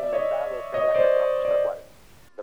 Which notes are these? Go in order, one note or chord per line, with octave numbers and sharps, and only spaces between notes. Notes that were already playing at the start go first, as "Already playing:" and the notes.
Already playing: D5 E5
C#5 D#5
C#5 D#5
C5 D5
D5